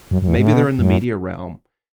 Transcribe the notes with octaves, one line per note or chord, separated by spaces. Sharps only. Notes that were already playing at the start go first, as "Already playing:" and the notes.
F#2
F#2
E2
G#2
A2
B2
F#2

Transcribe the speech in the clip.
maybe they're in the media realm.